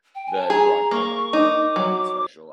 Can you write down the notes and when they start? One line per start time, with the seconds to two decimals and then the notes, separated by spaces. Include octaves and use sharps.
0.15 G5
0.27 G#5
0.39 A5
0.50 G#4 A#5
0.91 A#3 C#6
1.33 D#4 D6
1.76 F#3